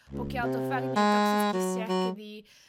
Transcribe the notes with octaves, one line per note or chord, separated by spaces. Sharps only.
C#2
C3
G#3
F#3
F#3